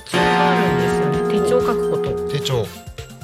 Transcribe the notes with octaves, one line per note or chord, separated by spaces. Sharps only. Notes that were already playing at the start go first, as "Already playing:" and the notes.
B2 F3 A#3 F4 F#4 G#4